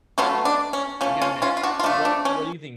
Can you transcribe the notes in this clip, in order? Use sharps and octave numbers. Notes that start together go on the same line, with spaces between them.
B2 F#3 A3 C#4 F4
D4
C#4
F3 A3 C#4
C#4 F4
C#4 F4
F4
D4 F#4
F4
F3 A3 D4
D4
C#4